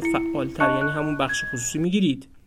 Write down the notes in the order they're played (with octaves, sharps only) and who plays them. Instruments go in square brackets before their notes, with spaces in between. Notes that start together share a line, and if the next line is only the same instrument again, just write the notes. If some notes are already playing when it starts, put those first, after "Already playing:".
[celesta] E4 C#7
D4 D#5 A5 C#6 F#6 C#7
F#6
G#6